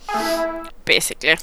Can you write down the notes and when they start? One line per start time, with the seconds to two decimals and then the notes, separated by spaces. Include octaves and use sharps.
0.08 G#4
0.14 A3
0.20 E4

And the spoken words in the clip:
Basically.